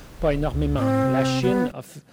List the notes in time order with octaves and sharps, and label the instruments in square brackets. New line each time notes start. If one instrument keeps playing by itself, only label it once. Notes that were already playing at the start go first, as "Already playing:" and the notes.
[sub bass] D#1
C#2
[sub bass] A2 [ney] C4
[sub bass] C3
[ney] B3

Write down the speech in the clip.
pas énormément. La Chine a,